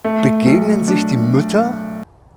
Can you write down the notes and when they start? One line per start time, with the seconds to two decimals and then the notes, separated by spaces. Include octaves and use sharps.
0.04 A3
0.46 B1
0.88 D4